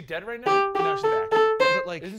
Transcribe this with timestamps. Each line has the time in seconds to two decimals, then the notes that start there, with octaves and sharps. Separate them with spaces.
0.46 G4
0.75 G4
1.04 A4
1.32 A4
1.60 C5